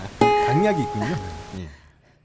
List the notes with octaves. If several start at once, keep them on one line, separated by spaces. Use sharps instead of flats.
G#4